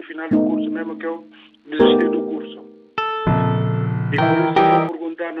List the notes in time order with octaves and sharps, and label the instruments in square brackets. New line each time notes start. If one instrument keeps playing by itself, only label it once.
[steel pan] A3 B3 D#4
A3 B3 D#4 G4 A#4
[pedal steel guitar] A4
[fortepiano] A#1 F2 [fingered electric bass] A#2 C#3 F3
[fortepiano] D#3 E3 E4 [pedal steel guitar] A#4 G5
[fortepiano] E3 G3 [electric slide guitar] G4 [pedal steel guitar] A#4 D#5 E5